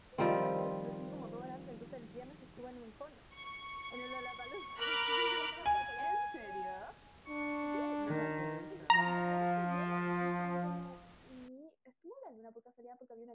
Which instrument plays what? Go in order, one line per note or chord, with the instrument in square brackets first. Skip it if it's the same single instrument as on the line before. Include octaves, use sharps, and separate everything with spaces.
[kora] D#3 F3 G3 C4
[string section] C#6
A#4 B5 D6 F6 F#6
[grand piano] G#5
[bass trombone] D4 [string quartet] C#6
[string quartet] D#3
[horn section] F3 [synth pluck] A#5